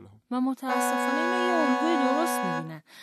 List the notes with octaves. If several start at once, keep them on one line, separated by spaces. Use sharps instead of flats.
B3 C#5 F#5 G#5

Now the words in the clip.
هم. و متاسفانه اینو یه الگوی درست می‌بینن